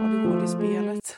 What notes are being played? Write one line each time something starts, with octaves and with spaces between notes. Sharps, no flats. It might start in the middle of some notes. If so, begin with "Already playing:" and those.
Already playing: A3
F3
G#3